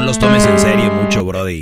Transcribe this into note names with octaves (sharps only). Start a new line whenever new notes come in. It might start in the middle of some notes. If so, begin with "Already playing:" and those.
Already playing: A3
G#3
G3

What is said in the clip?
los tomes en serio mucho, brody.